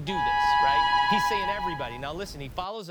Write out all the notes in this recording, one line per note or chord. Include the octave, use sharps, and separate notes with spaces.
G#5 B5